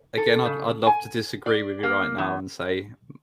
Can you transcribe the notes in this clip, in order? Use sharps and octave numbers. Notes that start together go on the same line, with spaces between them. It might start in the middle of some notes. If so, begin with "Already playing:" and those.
A4
C#3
G#5
D5
A#3
E2